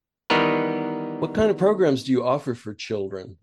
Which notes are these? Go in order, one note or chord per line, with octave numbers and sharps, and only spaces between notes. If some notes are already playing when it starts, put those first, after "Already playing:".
D#3 E3 G3 B3 A#4 B4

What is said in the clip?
What kind of programs do you offer for children?